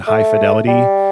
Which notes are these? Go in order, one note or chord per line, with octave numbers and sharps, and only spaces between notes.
A3
G3